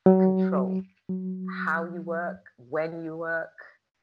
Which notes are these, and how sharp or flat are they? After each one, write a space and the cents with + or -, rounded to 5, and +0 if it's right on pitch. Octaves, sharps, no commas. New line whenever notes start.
F#3 +30
F#3 +10